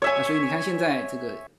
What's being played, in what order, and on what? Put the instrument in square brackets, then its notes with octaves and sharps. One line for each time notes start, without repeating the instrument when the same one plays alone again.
[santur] C#5 E5 G#5